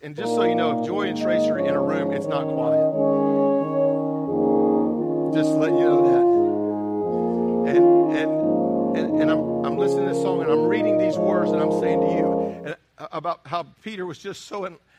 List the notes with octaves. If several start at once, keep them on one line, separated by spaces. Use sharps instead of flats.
A#2 A#3 D#4 A#4
A#4
G#2 D#3 A#3
D#5
G#2 F3 C#4 C#5
C#5
D#3 C#4 C#5
D#5
D#3 G#3 C#4 C#5
D#3 C#4
F2 D#3 A#3 C#4 G#4
D#3 C#4 F4
D#4
D#3 C#4 F4
G#2 G#3 D#4
G#4
F2 F3 A#3
G#4
D#3 C#4 F4
D#4
G#2 F3 A#3 C#4
F4
F2 C#3 A#3 D#4
F4
C#3 F3 C#4 G#4
A#4
A#2 A#3 D#4 A#4
D#5
G#2 F3 G#3 D#4 C#5
A#4
F2 F3 G#3 C#4 A#4
A#4